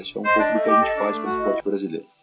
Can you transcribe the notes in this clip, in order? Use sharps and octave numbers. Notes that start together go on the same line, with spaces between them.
C5 D#5
D4
A3
G4
A4
D4
A3
F#4
E4 D#5